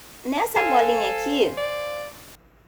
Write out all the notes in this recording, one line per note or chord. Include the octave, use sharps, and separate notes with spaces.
A4 C5 F5 G#5
D5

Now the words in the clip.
nessa bolinha aqui,